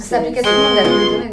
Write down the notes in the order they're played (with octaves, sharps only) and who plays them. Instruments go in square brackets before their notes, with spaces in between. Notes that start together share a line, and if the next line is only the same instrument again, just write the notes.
[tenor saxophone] G#3 [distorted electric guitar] C6
[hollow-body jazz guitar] C#3 B3 F4